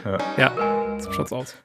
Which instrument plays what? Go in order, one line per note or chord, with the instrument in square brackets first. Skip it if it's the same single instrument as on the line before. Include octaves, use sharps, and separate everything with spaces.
[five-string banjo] G3 C#4 D#4
[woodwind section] B2 E3 [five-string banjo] F#4
[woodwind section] G#3 [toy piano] A#4 B4 G#5
[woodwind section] C#2
C2 F#2 D6